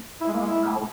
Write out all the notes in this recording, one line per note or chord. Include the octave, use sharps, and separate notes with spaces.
E4
G#3
A#3
G#3
E4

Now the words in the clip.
yourself to now or